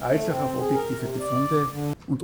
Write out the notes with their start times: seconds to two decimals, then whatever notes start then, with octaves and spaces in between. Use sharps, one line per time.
0.08 A3
0.29 C4
0.59 G#4
0.73 A#4
0.94 C3
1.20 D5
1.70 D3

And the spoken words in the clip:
als auch auf objektive Befunde. Und